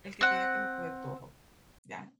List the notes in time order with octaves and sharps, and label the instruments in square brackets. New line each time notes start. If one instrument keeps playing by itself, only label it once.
[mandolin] C4 F#5